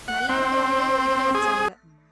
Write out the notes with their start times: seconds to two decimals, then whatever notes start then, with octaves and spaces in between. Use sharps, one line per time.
0.08 F#5
0.29 C4
1.35 G#4